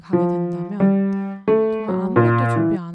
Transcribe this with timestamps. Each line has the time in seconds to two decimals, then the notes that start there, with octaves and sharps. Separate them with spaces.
0.13 F3
0.80 G3
1.48 A3
1.88 F#3
2.16 A#2
2.56 E3